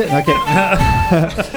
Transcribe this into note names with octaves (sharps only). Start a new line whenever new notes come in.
G5
C6
A5
A5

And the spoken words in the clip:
OK.